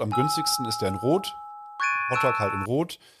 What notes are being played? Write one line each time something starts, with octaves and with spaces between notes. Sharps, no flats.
G#5 E6
C#6 F#6 G#6 A6 D7 D#7
A5 C#6 E6 F#6 D7 E7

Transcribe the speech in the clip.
Am günstigsten ist der in Rot. Hotdog halt in Rot.